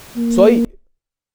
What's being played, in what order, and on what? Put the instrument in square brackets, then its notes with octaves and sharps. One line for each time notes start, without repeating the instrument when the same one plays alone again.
[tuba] A#3